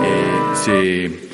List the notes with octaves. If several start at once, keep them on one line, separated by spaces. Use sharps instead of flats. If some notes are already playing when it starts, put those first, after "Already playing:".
Already playing: C3 D#3 G#3 C4 B4 D5
D5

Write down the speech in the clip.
se